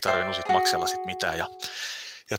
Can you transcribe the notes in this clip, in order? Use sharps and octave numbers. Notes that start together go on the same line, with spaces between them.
C5 D5 E5 G5
F#4 G#4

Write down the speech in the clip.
tarvinnut sitten maksella sit mitään. Ja ja